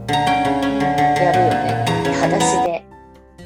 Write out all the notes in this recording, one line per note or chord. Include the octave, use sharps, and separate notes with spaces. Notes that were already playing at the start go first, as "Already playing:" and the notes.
Already playing: A#2
D3 A#5
C#4 G5
C#3
C#4
D3
D3
D3
A#2
A#2
A#2
E2 A#5
C#3
E3
B3 A#5